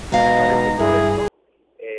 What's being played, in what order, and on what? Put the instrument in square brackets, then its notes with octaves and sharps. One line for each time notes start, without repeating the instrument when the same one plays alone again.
[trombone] B2 [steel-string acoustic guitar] G#3 D#4 F5 [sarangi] A#5
[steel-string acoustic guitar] G2 [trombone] E4 [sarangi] G#4